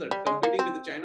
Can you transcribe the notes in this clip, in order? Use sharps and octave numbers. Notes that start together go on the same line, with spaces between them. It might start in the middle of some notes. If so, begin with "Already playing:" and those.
G3
G#3
A#3
C4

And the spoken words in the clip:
that competing with the china